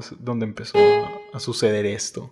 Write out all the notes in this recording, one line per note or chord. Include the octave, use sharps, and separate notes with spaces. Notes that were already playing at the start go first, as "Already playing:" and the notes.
G#4